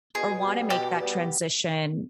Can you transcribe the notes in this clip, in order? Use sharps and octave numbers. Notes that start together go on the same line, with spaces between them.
B2 G#4
G3 B3
B2 G4
G3 B3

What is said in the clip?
or want to make that transition.